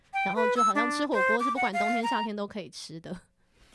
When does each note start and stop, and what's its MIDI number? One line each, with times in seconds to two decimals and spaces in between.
0.14 0.35 79
0.36 0.55 71
0.57 0.71 88
0.75 1.05 62
1.13 1.36 72
1.40 1.55 86
1.56 1.67 78
1.73 2.00 77
2.03 2.25 82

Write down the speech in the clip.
然后就好像吃火锅是不管冬天夏天都可以吃的。